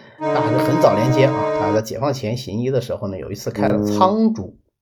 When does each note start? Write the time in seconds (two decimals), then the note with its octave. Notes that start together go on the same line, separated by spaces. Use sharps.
0.21 D3 D#4
3.58 G#2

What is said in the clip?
那是很早年间啊，他在解放前行医的时候呢，有一次开了苍术